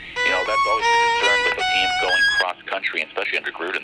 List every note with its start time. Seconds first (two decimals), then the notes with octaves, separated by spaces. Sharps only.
0.16 B4
0.48 C#6
0.82 A#4
1.22 B4
1.59 F#5
2.10 G#6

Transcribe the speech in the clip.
you know, that's always the concern with a team going cross country, especially under Gruden.